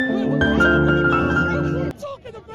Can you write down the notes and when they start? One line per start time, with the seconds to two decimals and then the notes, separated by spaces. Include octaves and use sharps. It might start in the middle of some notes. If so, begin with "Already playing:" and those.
Already playing: C4 A6
0.09 A3
0.25 D3
0.41 D2 G6
0.57 F3 F6
0.65 G6
0.72 D3
0.88 F3 F6
1.04 C3 F6
1.12 E6
1.21 E2
1.30 G6
1.36 F3 F6
1.53 D3